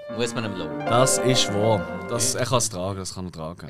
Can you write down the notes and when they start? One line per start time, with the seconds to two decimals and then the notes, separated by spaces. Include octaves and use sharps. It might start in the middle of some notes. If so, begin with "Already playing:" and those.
Already playing: D5
0.09 A#2
0.25 A#2
0.40 A#3
0.56 D4
0.71 D3
0.80 G5
0.86 C4 C5 F5
1.02 G3 C5 F5
1.17 A#2 D5 G5
1.33 D4 C5 F5
1.48 F3 D5
1.63 F3 C5 F5
1.79 A#3
1.94 G3
2.10 G3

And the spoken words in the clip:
Muss man ihm lassen. Das ist wahr. Das, er kann es tragen, das kann er tragen.